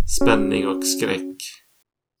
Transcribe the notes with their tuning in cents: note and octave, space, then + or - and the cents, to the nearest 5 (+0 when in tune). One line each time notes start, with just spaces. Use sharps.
C#4 +0 F#4 +0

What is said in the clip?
Spänning och skräck.